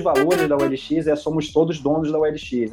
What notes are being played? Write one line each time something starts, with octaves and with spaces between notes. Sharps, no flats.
G4
G4
F#4
E4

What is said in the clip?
valores da OLX é somos todos donos da OLX.